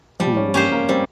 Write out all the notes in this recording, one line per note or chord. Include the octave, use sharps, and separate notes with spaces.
F3 G3
C#4
A#3 C#4 G4 C5
A#3
G3 C4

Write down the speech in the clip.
toward